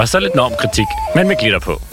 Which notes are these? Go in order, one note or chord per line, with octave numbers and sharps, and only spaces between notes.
B4
C5
D5
E5
A5
G#5
A5
D#5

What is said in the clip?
Og så lidt normkritik, men med glitter på.